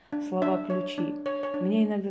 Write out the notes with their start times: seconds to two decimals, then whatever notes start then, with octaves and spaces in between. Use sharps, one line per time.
0.13 D4
0.42 D4 E5
0.70 C#5
0.98 D4
1.26 C#5
1.43 C#5
1.54 D4